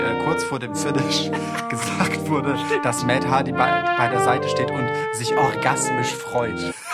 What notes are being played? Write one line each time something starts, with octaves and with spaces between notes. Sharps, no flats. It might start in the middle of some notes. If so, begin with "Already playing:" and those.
Already playing: F2 D3 A#4
G2 D#3 D4
A#3
G2 D#3
D4
F2 D3
F4
F4
G2 D3 G4
C5
A4
C2 C3 D#3 A4
A#4
A4
A#4
F2 D#3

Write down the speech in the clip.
äh, kurz vor dem Finish gesagt wurde, dass Matt Hardy bei, bei der Seite steht und sich orgasmisch freut.